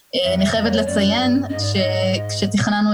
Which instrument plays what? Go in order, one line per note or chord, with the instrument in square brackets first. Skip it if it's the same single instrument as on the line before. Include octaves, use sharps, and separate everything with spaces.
[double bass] F2 [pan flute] E5
[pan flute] E5
[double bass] F2 [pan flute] D#5
[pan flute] D5
C#5
[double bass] F#2 [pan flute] D5
[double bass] G2
[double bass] G#2 [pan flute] D#5
[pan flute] D5
D#5
[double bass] G#2
[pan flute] D#5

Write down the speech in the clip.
אני חייבת לציין שכשתכננו